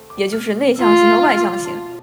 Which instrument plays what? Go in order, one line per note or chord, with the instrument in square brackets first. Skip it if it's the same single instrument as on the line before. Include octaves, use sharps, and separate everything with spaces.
[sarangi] F4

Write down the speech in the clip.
也就是内向型和外向型。